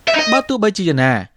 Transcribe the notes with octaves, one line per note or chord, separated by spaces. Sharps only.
E5
D#4
D#5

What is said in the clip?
បើទោះបីជាយ៉ាងណា